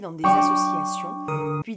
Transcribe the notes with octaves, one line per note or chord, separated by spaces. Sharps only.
F#3 D4 G5 C#6 D6
D3 A#4 D#6